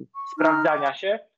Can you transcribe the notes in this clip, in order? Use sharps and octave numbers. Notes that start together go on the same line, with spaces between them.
C#6
D#4 A#5 C6 F6
D6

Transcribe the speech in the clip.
sprawdzania się.